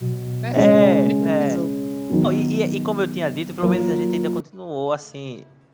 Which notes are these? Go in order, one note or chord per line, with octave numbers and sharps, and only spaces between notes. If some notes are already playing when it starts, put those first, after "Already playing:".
Already playing: B2 F#3 B3
C#3 G#3 C#4
D#3 F#3 B3 F#4
F#3 A#3 F4 A#4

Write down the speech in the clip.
Né? É. Não, E, e- e como eu tinha dito, pelo menos a gente ainda continuou assim.